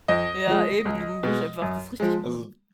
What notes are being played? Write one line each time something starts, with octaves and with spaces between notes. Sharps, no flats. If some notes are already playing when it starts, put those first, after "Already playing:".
F2 D#5
F3 G#3
C#2
B2 G#3
F#2
F3 G#3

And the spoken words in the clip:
Ja, eben, du musst einfach das richtig machen. Also,